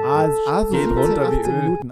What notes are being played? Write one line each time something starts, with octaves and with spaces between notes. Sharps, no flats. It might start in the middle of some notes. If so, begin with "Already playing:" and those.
Already playing: A4 A5
C4 F4 A4 A#4 A#5
A4 A5
G#4 G#5
G#4 G#5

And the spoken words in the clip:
A, A so geht 17, runter 18 wie Öl. Minuten.